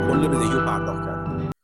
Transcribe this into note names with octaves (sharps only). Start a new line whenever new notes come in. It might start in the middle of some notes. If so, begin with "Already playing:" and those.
Already playing: G1 G2 E3 G3 F#6
E6
D6
F#6
E6
E6
E2 D3 G3 E6